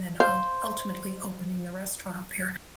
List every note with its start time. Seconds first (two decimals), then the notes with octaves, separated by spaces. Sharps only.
0.20 C5 F5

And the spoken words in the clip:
then ultimately opening the restaurant there.